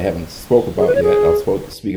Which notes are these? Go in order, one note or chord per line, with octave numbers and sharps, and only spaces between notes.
G#4
B4
C#5
G#4